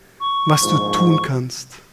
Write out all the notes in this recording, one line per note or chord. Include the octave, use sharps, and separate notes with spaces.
C#6
A#1 G#2 F3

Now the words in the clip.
was du tun kannst,